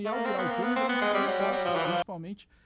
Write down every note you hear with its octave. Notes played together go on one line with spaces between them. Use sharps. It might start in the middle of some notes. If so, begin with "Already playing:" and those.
A3
A#3
C4
B3
A#3
B3
C4
B3
G#3
G3
F#3
G3
F#3
F3
E3
F3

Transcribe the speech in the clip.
e ao virar o turno o Grêmio vai ter reforços, principalmente